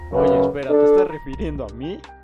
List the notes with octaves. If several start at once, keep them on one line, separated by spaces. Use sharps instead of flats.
F#2 C#3 B4
D4 A4